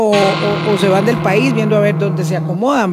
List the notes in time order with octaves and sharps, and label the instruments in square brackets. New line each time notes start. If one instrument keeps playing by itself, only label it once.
[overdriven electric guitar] D#3 F3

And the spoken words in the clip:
o- o se van del país viendo a ver dónde se acomodan,